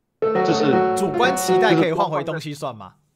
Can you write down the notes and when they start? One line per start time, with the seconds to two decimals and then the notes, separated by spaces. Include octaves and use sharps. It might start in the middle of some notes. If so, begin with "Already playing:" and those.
0.22 A3 A4
0.35 F#3 F#4
0.48 A3 A4
0.60 A3 A4
0.73 F#3 F#4
1.14 F4
1.23 F#3 F#4
1.48 F#3 F#4